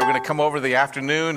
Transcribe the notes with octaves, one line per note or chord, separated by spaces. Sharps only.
G4 A5 C#6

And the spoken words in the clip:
were going to come over the afternoon,